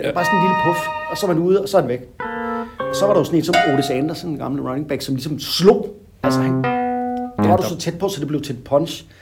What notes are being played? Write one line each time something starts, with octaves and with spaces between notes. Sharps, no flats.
D#5 A#5
A#3 A4 B4
C#3 G4 C5 C#6
D#5 F5 F#5
C3
B3
G#2